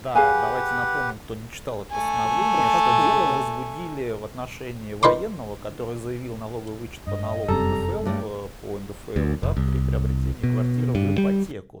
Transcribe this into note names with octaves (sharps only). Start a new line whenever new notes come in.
G4 G#4 B4 F5 F#5 G#5
A3 G#5
D#3 B4 C6 D6
G2 D#5
F1 F#2 G3 C4 A4 A#5
G2 A3 G#4 C#5 D5
D2
F1
C2
B2
G2
G3